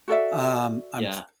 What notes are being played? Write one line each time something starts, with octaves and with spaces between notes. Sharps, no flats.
F#4 A4 D5 E5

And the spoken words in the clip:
Um, I'm, yeah.